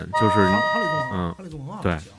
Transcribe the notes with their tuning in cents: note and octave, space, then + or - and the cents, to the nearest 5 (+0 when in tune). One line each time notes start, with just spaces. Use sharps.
D#5 +0 A#5 +35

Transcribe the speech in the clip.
就是航航旅纵横，嗯航旅纵横对。